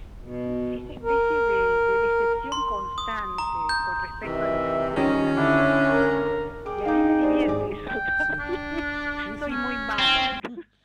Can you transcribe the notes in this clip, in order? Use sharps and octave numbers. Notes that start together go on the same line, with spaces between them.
B2
A#4
C6
D#6
A#5
G6
C3 D#3 E3 E5
D#3 F3 G3 C#4 D#5
D3 D4 E4
A#4
G#4 G5 D6
D#4 F5 D6
D4 G4 G#4 C5 D5
G#1 G#5 D6
G5
D4
C#4
C4